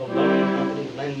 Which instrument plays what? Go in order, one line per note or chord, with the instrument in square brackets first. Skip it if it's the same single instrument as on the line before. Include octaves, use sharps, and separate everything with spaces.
[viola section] G3 C4 E4